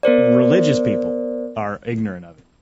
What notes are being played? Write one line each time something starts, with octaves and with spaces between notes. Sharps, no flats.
B3 A#4 C5 D5